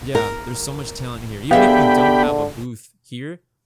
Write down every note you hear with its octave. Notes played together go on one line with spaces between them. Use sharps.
A#4
D3 B3 G4 G#4 E5 F5 G5 B5